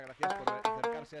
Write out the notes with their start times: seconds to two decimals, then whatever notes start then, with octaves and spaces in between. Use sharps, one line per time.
0.23 F#3
0.30 G3
0.47 G#3
0.65 A3
0.84 A#3